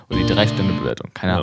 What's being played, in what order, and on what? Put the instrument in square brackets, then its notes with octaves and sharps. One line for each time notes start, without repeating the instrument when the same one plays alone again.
[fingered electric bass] C#2 [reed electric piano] A#2 [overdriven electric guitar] A3 C6 [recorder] D4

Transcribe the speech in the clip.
Oder die Drei-Sterne-Bewertungen, keine Ja.